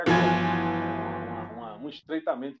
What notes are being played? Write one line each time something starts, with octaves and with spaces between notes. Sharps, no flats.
G1 E3 F3 F#4 G#5 G#6